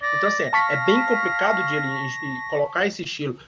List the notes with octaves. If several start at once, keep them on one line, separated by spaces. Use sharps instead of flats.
D5 A#6
F5 A5 C#6 B6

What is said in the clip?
Então, assim, é, é bem complicado de ele colocar esse estilo.